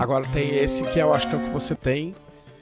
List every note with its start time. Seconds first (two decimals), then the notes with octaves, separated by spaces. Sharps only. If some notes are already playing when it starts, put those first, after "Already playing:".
0.23 C3
0.83 C5 D#5
1.14 A#3 C4 F#4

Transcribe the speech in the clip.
Agora tem esse que eu acho que é o que você tem,